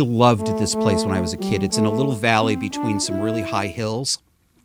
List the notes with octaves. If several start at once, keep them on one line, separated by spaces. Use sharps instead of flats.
A3
A3
G3
A3
C4
D4
E4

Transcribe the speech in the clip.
loved this place when I was a kid. It's in a little valley between some really high hills.